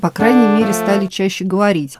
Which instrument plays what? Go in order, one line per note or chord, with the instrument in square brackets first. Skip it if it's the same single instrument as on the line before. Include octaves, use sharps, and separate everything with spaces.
[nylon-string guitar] D3 [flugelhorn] D4
[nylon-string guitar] F3 [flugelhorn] A3